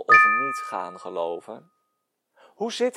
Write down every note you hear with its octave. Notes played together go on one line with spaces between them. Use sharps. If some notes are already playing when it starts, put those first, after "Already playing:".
D#6 A6 D7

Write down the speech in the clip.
of niet gaan geloven? Hoe zit